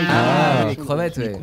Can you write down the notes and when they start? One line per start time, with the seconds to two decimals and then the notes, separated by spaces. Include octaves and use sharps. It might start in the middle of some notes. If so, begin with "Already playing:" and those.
Already playing: F3
0.10 A#3 D#4